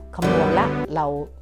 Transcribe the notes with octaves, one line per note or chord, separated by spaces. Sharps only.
F#2 D3 G3 B3